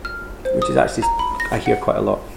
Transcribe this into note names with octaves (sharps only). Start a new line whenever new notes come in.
F6
C5
D#6
A#5
B5
A#6
F#5